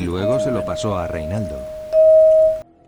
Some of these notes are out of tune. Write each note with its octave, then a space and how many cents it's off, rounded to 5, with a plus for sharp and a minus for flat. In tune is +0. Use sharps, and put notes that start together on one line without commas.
D#5 +0
D#5 +30